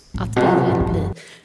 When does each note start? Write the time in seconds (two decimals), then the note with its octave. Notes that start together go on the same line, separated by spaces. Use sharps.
0.14 A2
0.36 B2
0.47 F#3
0.58 B2
0.69 G2
0.80 F#2